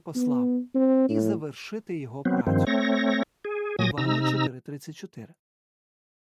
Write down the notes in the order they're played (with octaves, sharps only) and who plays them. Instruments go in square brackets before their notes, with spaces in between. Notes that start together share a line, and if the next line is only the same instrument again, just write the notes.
[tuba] B3
C4
A2
[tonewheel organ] F#3 B3 C4
G2 D#3 F3 C4
A3 C4 C#5 A#6
G#4
A#2 F#3 G#5 D#6 A#6
C3 D#4 A#5 E6